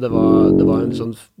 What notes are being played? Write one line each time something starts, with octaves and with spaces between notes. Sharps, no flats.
F#1